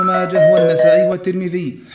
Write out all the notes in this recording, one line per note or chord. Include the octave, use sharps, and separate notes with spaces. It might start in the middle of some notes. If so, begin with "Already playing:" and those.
Already playing: E6
E5
D#5
B4
D#5